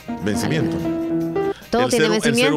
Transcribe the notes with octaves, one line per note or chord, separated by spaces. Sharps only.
A#3
A#3
E3
E4
E3
G4